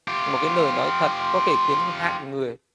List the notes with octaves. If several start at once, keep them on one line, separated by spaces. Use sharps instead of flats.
F4 G4